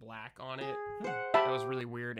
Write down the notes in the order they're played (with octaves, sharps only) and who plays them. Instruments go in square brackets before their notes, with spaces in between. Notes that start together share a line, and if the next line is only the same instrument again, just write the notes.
[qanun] G#4
C5 F#5
[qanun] G4 [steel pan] E5 A5 B5